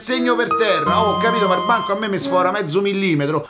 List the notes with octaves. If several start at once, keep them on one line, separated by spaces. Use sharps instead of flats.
E4
A#4 D#6
F#2 F3 F#3 D#5 C6
C3 D#3 C#4 A4